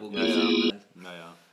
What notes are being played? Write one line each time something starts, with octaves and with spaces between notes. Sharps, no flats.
A#3 B3 E4 F4 G#4